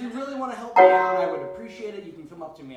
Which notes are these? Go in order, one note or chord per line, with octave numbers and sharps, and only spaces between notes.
F#4 C#5 F#5 A#5